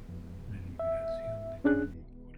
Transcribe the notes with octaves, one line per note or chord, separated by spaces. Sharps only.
F2
E5
D#2 C#4 D4 G#4 F#6